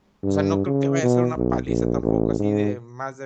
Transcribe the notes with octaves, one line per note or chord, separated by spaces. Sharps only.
G2
C#3
B2
B1
A#1
A1
G#2